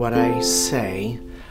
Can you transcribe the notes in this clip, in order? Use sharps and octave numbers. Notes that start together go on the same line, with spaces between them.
C4 F4 A4